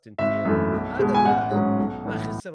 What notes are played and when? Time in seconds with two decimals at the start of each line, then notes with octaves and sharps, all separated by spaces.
0.18 G#1 E5
0.45 F#2 E3 A3
0.72 B1
0.99 B2 G#3
1.14 G#5
1.24 A1 F#5
1.51 G#2 F#3 C#4
1.78 B1
2.05 A2 E3